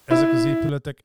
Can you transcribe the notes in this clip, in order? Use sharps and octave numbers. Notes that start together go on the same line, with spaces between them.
E4